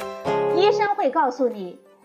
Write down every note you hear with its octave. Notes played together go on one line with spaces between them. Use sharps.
C#3 F3 G#3 G#4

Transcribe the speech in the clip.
医生会告诉你。